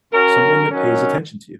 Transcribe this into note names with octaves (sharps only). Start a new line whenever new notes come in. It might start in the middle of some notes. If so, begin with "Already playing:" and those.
F#2 F#3 C#4 A#4
F#2 D#3 F#3 C#4